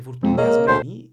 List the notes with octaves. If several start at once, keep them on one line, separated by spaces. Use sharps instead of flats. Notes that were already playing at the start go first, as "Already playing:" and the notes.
F2 G#3 C4
A#3 G#4 C#5 D#5
D2 C5